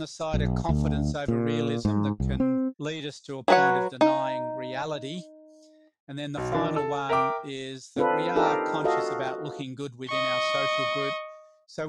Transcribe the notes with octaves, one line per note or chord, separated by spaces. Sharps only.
B1
D2
A#2
G#2
C2
C4
F#3 F#4 B4 C#5 F#5
D#4
B1
D#3 E3 D4
A4
A#4 E5 G5 D6
C4 D4 F4 A4 B4
D4 D#4 F4 G4 A4 A#4
F4 F#4 A4 D#5 F5
D#5 C#6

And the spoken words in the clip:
the side of confidence over realism that can lead us to a point of denying reality. And then the final one is that we are conscious about looking good within our social group. So